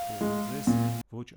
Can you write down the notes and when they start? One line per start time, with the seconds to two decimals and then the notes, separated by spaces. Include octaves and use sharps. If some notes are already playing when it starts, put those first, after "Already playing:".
Already playing: F5
0.21 G#3
0.67 A#2